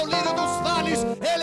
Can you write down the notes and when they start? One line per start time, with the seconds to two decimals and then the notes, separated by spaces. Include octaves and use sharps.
0.13 F3 F4
0.26 C4 E4
0.38 F4
0.44 G2
0.60 E2
0.76 G3
0.91 A#3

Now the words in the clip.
o lírio dos vales, Ele